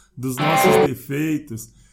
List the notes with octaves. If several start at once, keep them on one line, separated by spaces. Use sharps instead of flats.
E3 G3 C4
F#3 A3